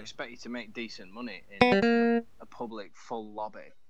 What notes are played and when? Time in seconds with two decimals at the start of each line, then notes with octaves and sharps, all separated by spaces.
1.62 B3
1.72 G3
1.82 A#3